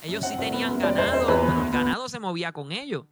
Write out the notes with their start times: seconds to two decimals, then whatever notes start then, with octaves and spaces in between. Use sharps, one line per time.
0.08 F#2
0.23 C4 F#5
0.38 C2
0.53 B3
0.68 F#1
0.83 G3 D5
0.98 E1 C5
1.13 C4 C5
1.28 E2 B4
1.43 B3
1.58 D2
1.73 B3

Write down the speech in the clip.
Ellos sí tenían ganado, pero el ganado se movía con ellos.